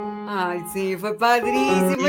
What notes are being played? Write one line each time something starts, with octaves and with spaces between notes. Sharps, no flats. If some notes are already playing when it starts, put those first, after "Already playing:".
Already playing: G#3 G#4
G#4
G4
F#3 F#4